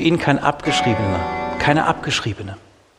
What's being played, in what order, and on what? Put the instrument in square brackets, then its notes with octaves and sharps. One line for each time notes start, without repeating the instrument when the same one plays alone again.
[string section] E2 F#3 G3 [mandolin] B3 C#4 F#4 [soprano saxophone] D4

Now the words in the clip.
ihn kein Abgeschriebener, keine Abgeschriebene.